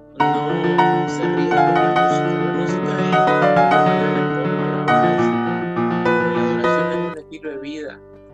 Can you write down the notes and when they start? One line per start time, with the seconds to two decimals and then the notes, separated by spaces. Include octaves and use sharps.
0.20 D3 F#5 A#5
0.34 D3
0.49 F3
0.64 F3
0.78 D3 F#5 A#5
0.93 D3
1.08 D3
1.22 F3
1.37 F3
1.51 D3 F#5
1.57 F5 G#5
1.67 F3
1.75 D#5 F#5
1.81 F3
1.95 F3 D#5 F#5
2.10 D3
2.25 F3
2.40 F3
2.54 D3
2.68 F#3
2.83 D3
2.98 F#3
3.12 F#3 D#5 F#5
3.27 D3 B4 D#5
3.41 F#3 D5 F5
3.56 F#3 F5 G#5
3.71 D3 D#5 F#5
3.86 F#3
4.01 D3
4.15 D3
4.30 D3
4.44 F#3
4.58 D3
4.73 D3
4.88 A#2 D#5 F#5
5.02 F3
5.18 A#2
5.32 A#2
5.46 F3
5.61 F3
5.76 A#2
5.91 F3
6.05 A#2 B4
6.20 F3
6.35 A#2
6.49 F3
6.63 F3 B4 D#5
6.79 F3
6.93 F3